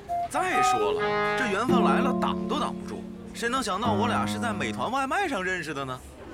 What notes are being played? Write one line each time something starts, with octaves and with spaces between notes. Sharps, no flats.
F5
F#5
G4 F#5 G5 D#6
G#4
D#3 G#3
F#3 A3 F4
G#2